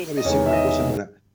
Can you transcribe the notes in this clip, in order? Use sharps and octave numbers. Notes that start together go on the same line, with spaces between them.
D#5
E2 D#3 G#3 C#5
E5
D#5
B2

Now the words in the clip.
Voy a decir una cosa para,